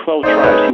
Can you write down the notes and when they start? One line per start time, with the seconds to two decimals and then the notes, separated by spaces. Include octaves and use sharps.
0.23 A3 C4 D#4 G#4 C5 D5
0.43 B4 C#5